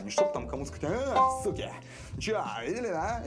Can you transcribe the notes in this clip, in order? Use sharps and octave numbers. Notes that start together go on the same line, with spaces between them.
D4
C4